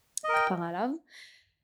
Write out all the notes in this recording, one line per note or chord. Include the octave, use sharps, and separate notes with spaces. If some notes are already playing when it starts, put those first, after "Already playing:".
A#4 D#5 G5